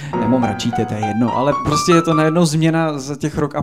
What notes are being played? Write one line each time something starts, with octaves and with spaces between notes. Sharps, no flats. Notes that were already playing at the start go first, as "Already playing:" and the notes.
A#2 F#3 B3 A#5
G5
F#5
G5
A#5
B5
C#6
D6
E6
D6